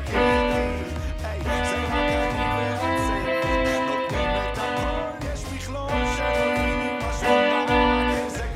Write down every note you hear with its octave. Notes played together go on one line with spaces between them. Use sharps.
B3 D4
B3 D4
B3 D4
B3 D4
C4 E4
C4 E4
B3 D4
B3 D4
B3 D4
B3 D4
B3 D4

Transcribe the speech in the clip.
איתי. היי, זה רק אני והצוות, נותנים את הכל יש מכלול של אויבינים בשכונה, כן זה